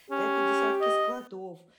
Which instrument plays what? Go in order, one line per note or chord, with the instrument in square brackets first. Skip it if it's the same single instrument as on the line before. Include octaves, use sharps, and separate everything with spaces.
[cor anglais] C#4 [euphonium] G4
[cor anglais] D#5